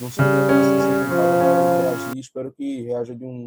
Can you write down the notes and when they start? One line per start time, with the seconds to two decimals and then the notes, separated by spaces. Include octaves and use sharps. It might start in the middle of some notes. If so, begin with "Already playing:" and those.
0.19 C#3 G3
0.49 C#4
0.80 C#4
1.10 F3 F4
1.40 C#4
1.72 F4